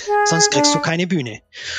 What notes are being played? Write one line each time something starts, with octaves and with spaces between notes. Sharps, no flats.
G#4
D4